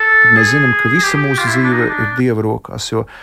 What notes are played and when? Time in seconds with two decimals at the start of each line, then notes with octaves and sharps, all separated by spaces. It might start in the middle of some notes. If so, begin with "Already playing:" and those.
Already playing: A4
0.36 G#4
1.04 G4
1.38 F4
1.47 E4
1.65 D4
1.72 D#4
1.90 D4